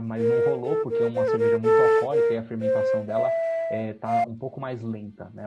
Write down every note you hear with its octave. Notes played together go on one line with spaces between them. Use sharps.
A#4
A4
A#4
C5
A4
A#4
A4
A#4
C5
E5
F5